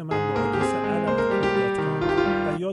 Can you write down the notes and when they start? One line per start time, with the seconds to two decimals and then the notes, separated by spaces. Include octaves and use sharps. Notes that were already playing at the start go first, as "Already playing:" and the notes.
0.11 G#2 G#4
0.35 A#3 A#4
0.44 G#4
0.53 G4
0.60 C4 G#4
0.84 G#3
1.07 A#3 C5
1.18 A#4
1.30 G3 G4
1.43 G4
1.54 G3
1.78 D#3
2.01 G#1 F4
2.09 G4
2.17 F4
2.25 G3